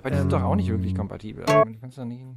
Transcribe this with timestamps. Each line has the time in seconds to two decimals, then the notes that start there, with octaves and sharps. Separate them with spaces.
0.12 F#2
1.47 D3 A3 C#5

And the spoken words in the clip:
Aber die Ähm, sind doch auch nicht wirklich kompatibel. Also ich meine, du kannst da nie.